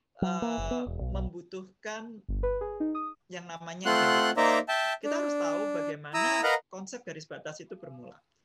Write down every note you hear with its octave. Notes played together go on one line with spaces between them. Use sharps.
F#3
A#3
F#1
B3
E1
B1
B1
G1
B4
G#4
D#4
D#6
A3 C4 F4 F#5 C6 F#6
A#3 D#4 C5 D5 E5 A#5
E5 G5 A5
D4
E4 A#5 D#6 E6
A#4 B4 D#5 F5 F#5 A#5